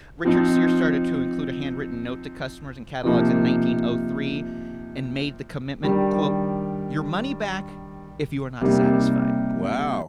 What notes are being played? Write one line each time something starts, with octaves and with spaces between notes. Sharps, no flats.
F3 C4 D#4
C3 F3 A#3 D#4
D#3 G3 D4
C3 G3 A#3 D#4